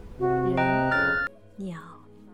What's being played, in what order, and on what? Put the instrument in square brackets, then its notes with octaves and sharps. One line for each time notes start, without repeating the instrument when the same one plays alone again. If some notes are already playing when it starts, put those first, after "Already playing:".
[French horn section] C3 [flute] F#4
[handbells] D#5 G5 A#5 [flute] F#6
[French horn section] F2 C#3 [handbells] F6 A6